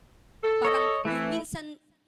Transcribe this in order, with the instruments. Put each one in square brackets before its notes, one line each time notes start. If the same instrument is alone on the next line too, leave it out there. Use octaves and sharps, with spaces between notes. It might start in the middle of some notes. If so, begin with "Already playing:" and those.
[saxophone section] A4
[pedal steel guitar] C#5 D#5
[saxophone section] E3 [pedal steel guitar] A3 E4